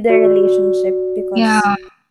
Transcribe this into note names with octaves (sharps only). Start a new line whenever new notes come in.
F#4 D5